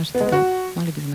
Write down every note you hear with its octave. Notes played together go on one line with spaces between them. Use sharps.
B3
G#3
B3
F#4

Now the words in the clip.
že teda Mali by sme